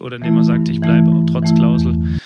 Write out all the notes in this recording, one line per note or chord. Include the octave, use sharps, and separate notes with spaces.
E3 A3 E4
G2
E3 A3 E4
G2
E3 A3 E4
E2
D3